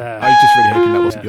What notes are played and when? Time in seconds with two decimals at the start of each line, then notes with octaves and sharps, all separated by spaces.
0.24 G#5
0.74 F4